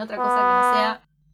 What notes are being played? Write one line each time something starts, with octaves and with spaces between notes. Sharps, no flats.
B3